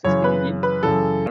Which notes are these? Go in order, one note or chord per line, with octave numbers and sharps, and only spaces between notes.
F#2 C#3 E3 C#5
B4
B4
F#2 C#3 E3 A4